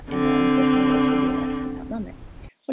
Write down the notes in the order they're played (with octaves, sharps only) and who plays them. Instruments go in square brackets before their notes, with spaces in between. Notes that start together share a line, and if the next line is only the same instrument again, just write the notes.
[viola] D3 C4